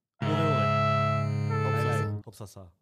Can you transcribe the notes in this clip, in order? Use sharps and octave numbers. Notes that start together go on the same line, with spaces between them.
G#2 C#3 E5
A4